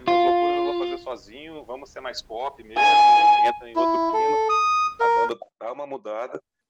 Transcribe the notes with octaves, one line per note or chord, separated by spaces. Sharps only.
F4
G#5
E4
A4
D#6
A#4